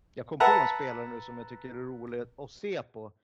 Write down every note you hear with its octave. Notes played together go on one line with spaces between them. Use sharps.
B4 E5 F#5 A5 A#5